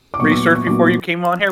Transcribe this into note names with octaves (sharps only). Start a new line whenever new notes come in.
D6
A#2 F#3 B3 C#6
D6
C#6
A#2 F#3 B3 D6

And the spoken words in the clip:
research before you came on here?